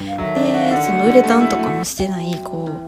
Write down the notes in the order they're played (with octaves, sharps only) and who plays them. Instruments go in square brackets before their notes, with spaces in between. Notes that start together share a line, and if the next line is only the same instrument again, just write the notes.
[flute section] F5
[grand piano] F#3 [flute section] E5
[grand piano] D4
[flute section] E5
[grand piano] F#4
[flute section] F5
[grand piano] D3 [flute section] F#5
[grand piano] A3
D3
A3
E4
A3